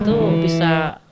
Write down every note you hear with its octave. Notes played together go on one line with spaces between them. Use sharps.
G#3
D3
E3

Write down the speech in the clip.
itu bisa